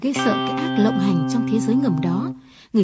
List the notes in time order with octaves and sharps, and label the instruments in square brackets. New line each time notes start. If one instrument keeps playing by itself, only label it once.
[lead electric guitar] C3 G4